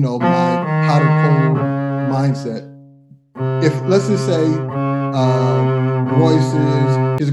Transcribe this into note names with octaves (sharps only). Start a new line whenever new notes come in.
F3
D#3
C#3
C3
C3
C#3
C3
C3
C3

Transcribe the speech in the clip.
know, my hot or cold mindset. If let's just say uh Royce's his